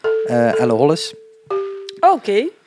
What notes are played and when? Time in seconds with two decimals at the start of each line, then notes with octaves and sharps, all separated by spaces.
0.04 A4
0.53 A4
1.51 G4